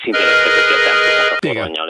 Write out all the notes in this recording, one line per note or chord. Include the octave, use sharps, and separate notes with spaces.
G#4 A#4 B4 D#5 F6